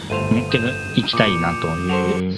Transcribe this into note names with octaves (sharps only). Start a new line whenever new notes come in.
G1 A3 C5 D#7 F7
D#6 G6 E7
A#2 D6 D#6 C#7
F#4 A4 C5 F7